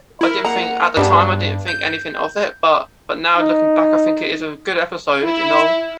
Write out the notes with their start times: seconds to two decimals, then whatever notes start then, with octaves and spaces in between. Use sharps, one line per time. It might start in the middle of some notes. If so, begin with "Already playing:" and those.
0.21 E4 A#4
0.45 A#3 F#5 A#5
0.97 G2 G3 A3 B3 D4
1.68 G6
3.36 D#4
5.23 E4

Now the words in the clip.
I didn't think at the time, I didn't think anything of it, but but now looking back, I think it is a good episode and all.